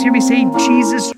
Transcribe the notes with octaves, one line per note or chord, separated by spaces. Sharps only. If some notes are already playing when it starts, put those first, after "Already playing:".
Already playing: A#3 C4 C#4 F4
A#3 C#4 E4